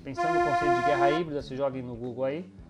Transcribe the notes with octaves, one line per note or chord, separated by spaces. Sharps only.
F4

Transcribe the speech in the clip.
Pensando no conceito de guerra híbrida, se joguem no Google aí.